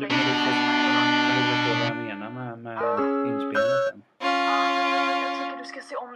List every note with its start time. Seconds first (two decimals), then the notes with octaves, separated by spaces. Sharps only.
0.10 B2 D4
2.81 A#4 D5
2.97 C#4 G#4 E6
3.55 C#5 E6 F#6 G6
4.21 C#4 F4